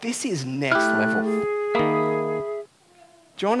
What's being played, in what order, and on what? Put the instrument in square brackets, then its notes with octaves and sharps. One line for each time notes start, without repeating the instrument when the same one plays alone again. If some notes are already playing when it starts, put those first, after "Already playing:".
[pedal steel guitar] A3 F6 [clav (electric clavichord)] E4 G4 [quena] F#6
[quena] G#4
[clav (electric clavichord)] D#3 A#3 [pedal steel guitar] E5 B5 D#6